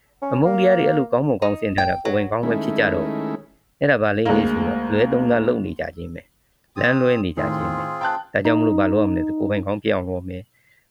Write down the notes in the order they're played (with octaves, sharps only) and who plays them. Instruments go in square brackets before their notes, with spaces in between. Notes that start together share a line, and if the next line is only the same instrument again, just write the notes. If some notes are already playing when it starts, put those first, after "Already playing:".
[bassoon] C#4
A#3
[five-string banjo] D#4
G5
F#3
[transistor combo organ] D#3 G#3 A3 C#4 E4
[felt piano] D2 G#3 A#3
[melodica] C4 D#6
[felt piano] A2 D#3 [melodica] C4 F4 G#4
[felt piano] G5 A5 F#6
[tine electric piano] D#4